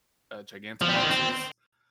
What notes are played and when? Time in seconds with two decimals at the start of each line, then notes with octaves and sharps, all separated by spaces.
0.82 F3
0.89 G3
0.96 C4
1.03 D#3
1.10 C4